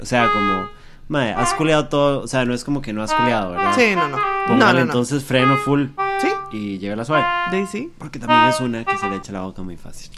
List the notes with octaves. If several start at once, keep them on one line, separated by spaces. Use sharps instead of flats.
G#4
G4
F4
G4
D#4
G4
F4
F4
G#4
G4
G#4
G4
F4
D#4
G4
G4